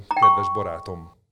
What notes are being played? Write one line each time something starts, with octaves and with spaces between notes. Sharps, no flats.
A#5
G5
C#6